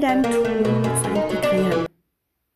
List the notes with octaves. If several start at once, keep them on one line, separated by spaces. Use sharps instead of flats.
G3
A#3
A3
B2
F#2
F#2
D#4
F#3
D4
D3
E3